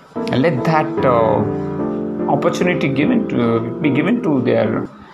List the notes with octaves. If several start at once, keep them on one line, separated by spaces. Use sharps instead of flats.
E3 A#3 E4 A4
E3 A#3 E4 A4
F2 D3 G3
F2 D3 G3
F3 A3 D4 G4
F3 A3 D4 G4
F2 E3 G3 C4 G4
F2 E3 G3 C4 G4
F3 A#3 E4 G4 A#4
F3 A#3 E4 G4 A#4
G3 D4 F4 A4
G3 D4 F4 A4